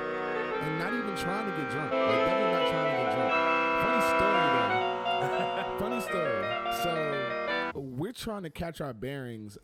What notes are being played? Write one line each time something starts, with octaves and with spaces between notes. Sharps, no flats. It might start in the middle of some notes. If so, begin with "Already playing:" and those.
Already playing: D#3 F#3 B3
G#4
A4
A#4
D#3 G3 C4 A4
G#4
G4
E3 A3 C4
G4
G#4
A4
B4
B4
E5
F#5
F#5
F#5
E3 G3 C4 E5
E5
F5
B2 F#3 A#3 F#5
F5
F5
F#5
E5
F5
E5
A#2 G3 A#3 D#5
C#5
D#5
F5
E5
F5
F5
D#5
D5
D#5
E3 G3 B3 D5